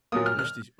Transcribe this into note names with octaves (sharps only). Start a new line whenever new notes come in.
A#2 F#3 A#3 D#6
F6
F6